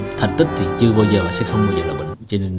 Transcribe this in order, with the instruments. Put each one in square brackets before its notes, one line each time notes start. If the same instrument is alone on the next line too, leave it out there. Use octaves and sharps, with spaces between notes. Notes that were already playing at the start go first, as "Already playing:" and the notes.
Already playing: [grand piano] G1 G3 [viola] F4
[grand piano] D3
[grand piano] F2 [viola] G4
[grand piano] F2
[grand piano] F3 [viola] A#4
[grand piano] F3
[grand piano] F2 [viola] G4
[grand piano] F2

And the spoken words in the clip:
thành tích thì chưa bao giờ và sẽ không bao giờ là bệnh cho nên